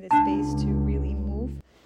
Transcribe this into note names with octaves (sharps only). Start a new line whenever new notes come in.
C#2 D4 A5